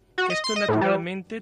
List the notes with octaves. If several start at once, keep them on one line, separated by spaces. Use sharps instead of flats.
F#4
D#5
C6
D#5
A2
G3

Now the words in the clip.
Esto naturalmente